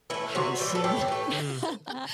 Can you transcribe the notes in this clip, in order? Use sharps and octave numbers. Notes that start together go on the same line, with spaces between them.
E3 A3 E4
C3 F#4
E3 G3
A4
A2 G4
E3 A3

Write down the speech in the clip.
海鲜，嗯，